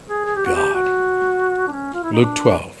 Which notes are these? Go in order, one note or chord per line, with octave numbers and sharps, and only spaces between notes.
G#4
G#4
G4
F#4
G4
F#4
D4
C#4
F4
E4
D#4
D4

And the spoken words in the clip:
God. Luke 12,